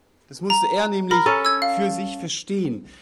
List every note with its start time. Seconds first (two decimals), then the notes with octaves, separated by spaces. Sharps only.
0.50 A#5
1.11 A#4 B5
1.26 C#4 A4
1.45 E6 G#6
1.62 F5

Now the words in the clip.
Das musste er nämlich für sich verstehen.